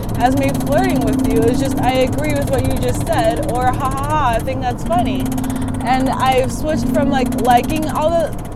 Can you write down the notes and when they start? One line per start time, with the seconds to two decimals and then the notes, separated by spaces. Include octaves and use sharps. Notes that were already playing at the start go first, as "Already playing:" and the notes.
Already playing: A#2 G3
0.18 C4
0.47 D#3 A#3
0.77 C4
0.98 D4
1.08 C4
1.37 A#2 G3 A#3 D4
2.26 D#3 G3 A#3
3.15 C3 F3 A#3 D#4
4.04 D3 A3
4.84 A#3
4.94 D3 A3 C4
5.84 D#3 A#3
6.74 D#3 G3 A#3
6.83 C4
6.94 A#3
7.63 A#2 G3 A#3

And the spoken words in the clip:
as me flirting with you. It's just I agree with what you just said, or ha ha ha, I think that's funny. And I've switched from like liking all the